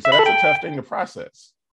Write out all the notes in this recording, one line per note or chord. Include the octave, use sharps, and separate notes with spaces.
E5
B5
A4
G5